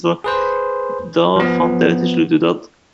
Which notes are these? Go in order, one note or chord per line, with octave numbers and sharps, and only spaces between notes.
G#4 B4 C5
F3 B3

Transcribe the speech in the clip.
Så da fant jeg til slutt ut at